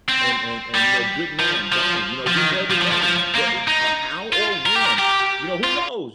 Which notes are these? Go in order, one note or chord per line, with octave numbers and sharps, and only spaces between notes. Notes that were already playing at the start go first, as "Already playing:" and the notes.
C4
G3
F3
F3
F3
D#3
F3
F3
F3
F3
A#3
D#4
F4
A#4
G4
A#4
G4
F4